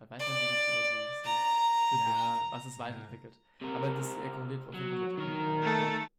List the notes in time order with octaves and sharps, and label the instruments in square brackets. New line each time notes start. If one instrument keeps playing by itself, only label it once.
[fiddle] D5
A#5
[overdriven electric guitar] C3 A#4
F#3
D#3 A#4
[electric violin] A3 A4